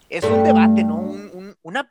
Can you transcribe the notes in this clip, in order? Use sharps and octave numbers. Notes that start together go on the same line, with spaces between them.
G2 A3